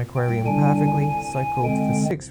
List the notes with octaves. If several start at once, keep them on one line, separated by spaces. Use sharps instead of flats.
G5
D3 G3 D4 G#5
G#5
G#5
D3 G#3 C4 G5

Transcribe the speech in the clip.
aquarium perfectly, cycled for six